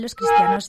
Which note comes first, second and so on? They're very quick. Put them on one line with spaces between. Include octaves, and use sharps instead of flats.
E6 A#4 G#5